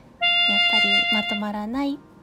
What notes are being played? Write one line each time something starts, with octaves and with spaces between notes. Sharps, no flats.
F5